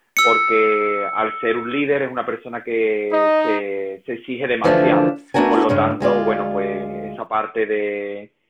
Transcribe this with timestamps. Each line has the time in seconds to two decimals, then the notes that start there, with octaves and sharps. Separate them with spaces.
0.17 E6 C#7
3.12 D#4 D#5
4.64 D3 E3 F3 A3 C#4 D4
5.34 A3 B3 D4 F#4 A#4 G#5
5.69 G2 C#3 G#3
6.00 D2 G#3 F4 D5